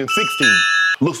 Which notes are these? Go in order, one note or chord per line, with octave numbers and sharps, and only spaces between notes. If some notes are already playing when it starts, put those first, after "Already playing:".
E6 E7 F#7
F7
F#6 G#6 A6 D#7 F7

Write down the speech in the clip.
and 16. Looks